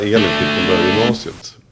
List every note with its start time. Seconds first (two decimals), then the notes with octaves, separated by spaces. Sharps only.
0.17 A3 D4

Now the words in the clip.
Elin fick, de började gymnasiet.